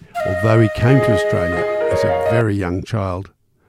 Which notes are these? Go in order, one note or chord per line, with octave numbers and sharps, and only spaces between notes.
F5
D#5
G#4
F4
G#4
A#4
C#5
F5
D#5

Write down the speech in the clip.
although he came to Australia as a very young child,